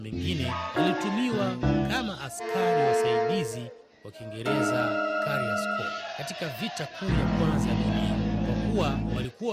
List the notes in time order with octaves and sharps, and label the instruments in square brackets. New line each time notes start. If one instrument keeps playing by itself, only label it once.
[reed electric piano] F2
A5 B5 C#6 D#6
D4 D#4 F#4 F5 G#6
A5 C6
B2
C#2 D4 E4 F#5
[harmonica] A3 A#3 F4
[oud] G#3 D4 D#4 [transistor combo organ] E5 F5
[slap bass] A1 G#2 B2